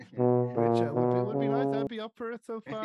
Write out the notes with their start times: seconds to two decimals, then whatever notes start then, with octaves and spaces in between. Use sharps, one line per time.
0.18 B2
0.56 A#2
0.95 B2
1.33 C#3